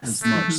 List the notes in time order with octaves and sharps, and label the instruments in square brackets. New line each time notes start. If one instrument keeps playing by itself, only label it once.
[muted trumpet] A3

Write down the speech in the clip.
as much. Mm-hmm.